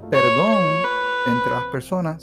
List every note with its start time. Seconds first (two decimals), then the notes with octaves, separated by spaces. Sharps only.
0.13 C#5
0.49 C#5
0.84 B4